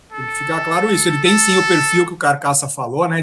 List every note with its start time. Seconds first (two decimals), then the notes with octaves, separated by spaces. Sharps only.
0.12 A4
1.25 A4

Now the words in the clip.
Tem que ficar claro isso. Ele tem sim o perfil que o Carcaça falou, né?